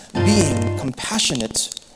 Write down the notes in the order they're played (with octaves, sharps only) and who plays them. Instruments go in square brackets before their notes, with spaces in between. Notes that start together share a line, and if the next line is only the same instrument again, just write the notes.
[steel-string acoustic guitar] G2 D#4 F4 C5 A5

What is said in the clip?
being compassionate